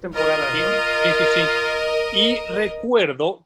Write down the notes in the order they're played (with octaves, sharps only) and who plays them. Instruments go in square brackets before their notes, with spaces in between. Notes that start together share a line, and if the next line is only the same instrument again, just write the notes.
[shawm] F4 [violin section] A#4 D#5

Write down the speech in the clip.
temporadas, ¿no? Sí, sí, sí. Y recuerdo